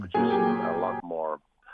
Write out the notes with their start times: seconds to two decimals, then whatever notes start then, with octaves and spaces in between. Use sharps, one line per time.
0.14 A#2 F#3 A#3 G#4 G#5
0.30 G4 G5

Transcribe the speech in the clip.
producing a lot more